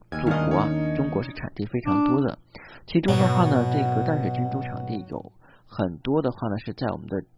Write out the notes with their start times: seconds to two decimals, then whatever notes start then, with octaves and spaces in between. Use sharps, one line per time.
0.12 D#2 G#5
0.27 D2 G2 D#3 C#4 D4 D#5 F5
0.51 D#4 C#5
1.86 D4
3.08 G#2 B2 F#3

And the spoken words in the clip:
祖国啊，中国是产地非常多的。其中的话呢，这个淡水珍珠产地有很多的话呢，是在我们的